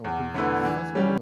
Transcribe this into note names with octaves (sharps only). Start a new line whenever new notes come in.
E2
D3 A3 E4 B4
E3
G3 C#4 G4